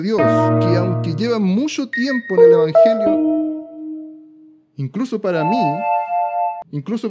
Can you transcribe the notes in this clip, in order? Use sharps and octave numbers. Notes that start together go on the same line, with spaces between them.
A#2 D#4 E5 D#6
A#6
A#4
E5
D#4
D5 F5 A5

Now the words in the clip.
Dios, que aunque llevan mucho tiempo en el Evangelio, incluso para mí, incluso